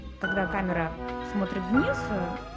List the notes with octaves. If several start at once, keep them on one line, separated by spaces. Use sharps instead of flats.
C2 D#3 E3 F#6
E3
B2 B3
E2 F6
B3